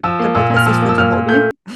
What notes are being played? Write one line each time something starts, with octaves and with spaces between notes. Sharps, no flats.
F3 E6
A#3
A#2 E6
A#2
F6
F3 E6
A#3
E6
A#2 F6
A#2
A3 G6